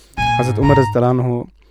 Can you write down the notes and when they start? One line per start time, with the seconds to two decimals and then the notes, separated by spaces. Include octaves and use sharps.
0.18 A#2 G#5
0.40 G#2
0.63 G#2 A#5